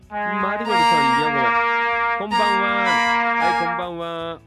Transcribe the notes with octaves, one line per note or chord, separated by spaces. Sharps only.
G#3
A#3 A#5
A#3
A#3 A#5
B5
G#5